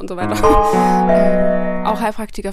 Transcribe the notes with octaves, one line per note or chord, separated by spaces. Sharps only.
G#2 E4
A4 D#5 G#5 A5 C6
F#3 B3 G#5
B4 D#5 E5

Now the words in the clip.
und so weiter, ähm, auch Heilpraktiker